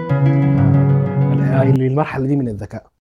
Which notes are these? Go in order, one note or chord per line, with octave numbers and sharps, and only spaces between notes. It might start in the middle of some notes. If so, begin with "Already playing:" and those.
Already playing: E3 B3 E4 B4
C#3
E4
F#3
G#2
C#3
B3
C#3
B3
G#3
B2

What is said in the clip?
ال AI للمرحلة دي من الذكاء